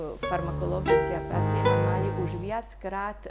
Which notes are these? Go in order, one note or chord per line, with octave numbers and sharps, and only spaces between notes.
D2 C#5
E4 G4 A#4
G#2 D#3
B4